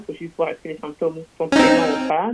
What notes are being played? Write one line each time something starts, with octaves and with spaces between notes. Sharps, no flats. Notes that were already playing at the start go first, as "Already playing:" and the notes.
C4 C#4 D#4